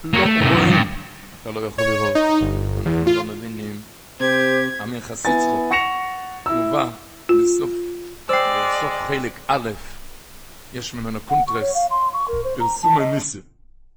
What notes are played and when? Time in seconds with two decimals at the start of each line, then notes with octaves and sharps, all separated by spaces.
0.13 A#3 C#5
0.26 A3
0.41 A2 C3
0.54 F#2 D#3
0.70 G2
1.78 C#5
2.15 D#4
2.41 G1
2.86 E2
3.07 F4
4.20 C3 G4 C5 G#6
5.25 B3 E4 G#5 A6
5.70 F#5 C#6 A#6 C#7 E7 F7
6.46 E4 E6
7.29 F4
8.29 G#3 C5 D5 G5 E6 C7
11.29 F#5
11.47 C#6
11.60 C#5
11.74 F5
11.90 C6
12.13 C#6
12.28 A#4
12.44 C5
12.60 A#5
12.82 A5
12.99 D#5